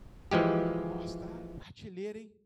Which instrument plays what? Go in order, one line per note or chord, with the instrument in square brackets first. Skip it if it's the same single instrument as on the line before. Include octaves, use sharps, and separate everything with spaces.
[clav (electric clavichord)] E3 F3 G#3 G4